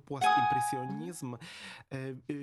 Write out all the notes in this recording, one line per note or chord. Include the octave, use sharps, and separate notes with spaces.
F#5 G#5 D#6